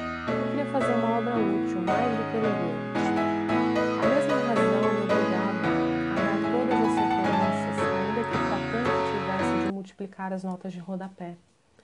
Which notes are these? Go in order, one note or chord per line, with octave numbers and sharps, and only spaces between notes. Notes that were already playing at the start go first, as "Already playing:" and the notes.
Already playing: E2 D#5
B2 A3 C#4
B2 A3 C#4 C#5 E5
A2 E3 B3
G#2 D#3 G#3 C#4 D#5 F#5
B2 G#3 C#4
G#2 E3 G#3 B3 G#5
F#5
E5 G#5
A2 E3 B3 E5 G#5
B4 D#5
C#3 G#3 C#4 C#5 E5
B4 D#5
B2 A3 C#4 A4 C#5
A4 C#5
A2 G#3 C#4 B4 D#5
E2 C#3 E3 B3
A2 E3 G#3 C#4 C#5 E5
E5 G#5
A2 E3 B3 F#5 A5
G#5 B5
F#5 A5
F#5 A5
G#2 D#3 G#3 C#4 G#5
A5
E5 G#5
F#2 C#3 F#3 A4 C#5
E2 C#3 F#3
F#2 C#3 F#3 A4 C#5
F#2 E3 B3